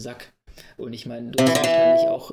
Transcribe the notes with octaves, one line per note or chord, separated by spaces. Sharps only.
C3
E3
D3
E3